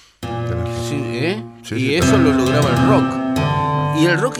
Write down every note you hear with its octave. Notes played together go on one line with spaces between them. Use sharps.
A#2
C3
C3
A#2
C3
D3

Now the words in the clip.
Tenés razón. Sin- ¿eh? Sí, y sí, eso lo razón. lograba el rock. Claro, claro. Y el rock